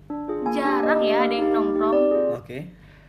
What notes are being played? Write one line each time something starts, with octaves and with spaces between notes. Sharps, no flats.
D4
F4 G#4
A#3 G#5
D4 G4
A#3 D#5
D4 G4
A#3 F5
D#4 G4
A#3
D#4 G4
C4 D5
F4 G#4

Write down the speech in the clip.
jarang ya ada yang nongkrong. Oke.